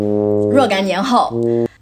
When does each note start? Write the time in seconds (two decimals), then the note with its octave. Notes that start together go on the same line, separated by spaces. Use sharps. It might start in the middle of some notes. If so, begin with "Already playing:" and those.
Already playing: G#2
1.32 A#2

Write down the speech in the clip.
若干年后，